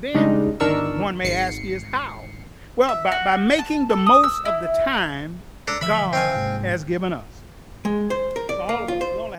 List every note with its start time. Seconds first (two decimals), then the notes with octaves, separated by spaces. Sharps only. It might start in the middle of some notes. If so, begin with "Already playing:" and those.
0.14 C#3 G3 G#3 D4 D#4
0.60 G1 D#3 D4 A#4 C#6 E6
1.24 G#1 C7 C#7
2.89 E5
3.12 F#4
3.59 A5
3.90 A4
4.06 D#6
4.24 E6
4.45 E4
5.68 D4 A4 A#5
5.81 D3 D#3 F3 E5 B5
6.13 C4 F5 G#5
6.36 G#2 C3 G#3
7.85 G#3
8.10 C5
8.36 A#4
8.49 D5
8.69 A#3
8.88 F4
9.01 C5